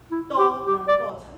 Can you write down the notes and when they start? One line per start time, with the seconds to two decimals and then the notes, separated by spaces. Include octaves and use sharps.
0.11 E4
0.39 G4
0.67 G4
0.88 D5